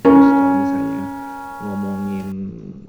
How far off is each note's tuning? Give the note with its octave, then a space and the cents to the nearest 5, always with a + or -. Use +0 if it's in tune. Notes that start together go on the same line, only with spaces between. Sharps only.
C#4 +0 A#4 +35